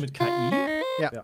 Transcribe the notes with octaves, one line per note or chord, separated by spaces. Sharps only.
F4
C#4
D#4
C5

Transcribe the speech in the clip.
du mit KI? ja, Ja.